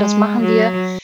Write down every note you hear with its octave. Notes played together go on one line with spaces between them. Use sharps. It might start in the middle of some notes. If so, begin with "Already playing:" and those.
Already playing: G#3
F#3